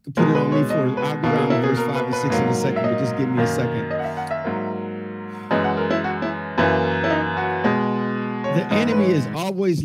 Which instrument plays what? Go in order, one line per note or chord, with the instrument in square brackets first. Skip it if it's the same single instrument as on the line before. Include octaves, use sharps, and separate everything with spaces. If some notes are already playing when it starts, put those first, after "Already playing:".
[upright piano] B2 G#3 A#4
B4
C#5
D#5
B4
B2 A#3
G#4
E4
G#4
A#4
B4
B4
G#2 F#3 A#3
E5
D#5
F#2 D#3 A#3
D#5
F#5
E5
F#5
E5
G#2 F#3 A#3
F#2 E3 G#3 D#5
F#5
A#4
E4
F#4
E4
F#2 E3 A#3 E4
E4
D#4
F#4
B2 G#3
C#5
G#2 E3 G#3 D#5
B4
C#5